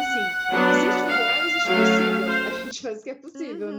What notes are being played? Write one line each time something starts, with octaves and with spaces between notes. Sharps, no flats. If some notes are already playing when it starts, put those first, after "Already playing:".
Already playing: F#5
F#3 B3 D4
F5
F#3 A3 C#4
C5